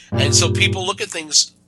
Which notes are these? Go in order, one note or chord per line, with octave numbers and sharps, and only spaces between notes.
G2 A#2 G3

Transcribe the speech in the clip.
and so people look at things